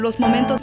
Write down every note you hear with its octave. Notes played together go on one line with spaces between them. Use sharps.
A1 A2 E3 A3 G5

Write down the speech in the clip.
los momentos